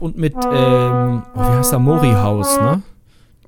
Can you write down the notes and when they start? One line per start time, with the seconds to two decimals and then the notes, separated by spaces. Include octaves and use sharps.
0.36 B3
1.37 B3
1.87 B3
2.39 C#4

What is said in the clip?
Und mit, ähm, oh, wie heißt der? Mori-Haus, ne?